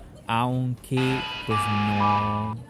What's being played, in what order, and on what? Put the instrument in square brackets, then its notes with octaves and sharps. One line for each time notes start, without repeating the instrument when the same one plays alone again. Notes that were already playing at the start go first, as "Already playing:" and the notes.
[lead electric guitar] B2 G#3
D4 B4
[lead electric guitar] G#2 A#3 [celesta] D6
[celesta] G#5 B5 D6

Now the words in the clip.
aunque pues no